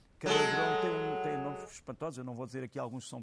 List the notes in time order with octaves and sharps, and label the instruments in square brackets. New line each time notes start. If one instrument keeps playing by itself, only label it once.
[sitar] F#3 G#3 A4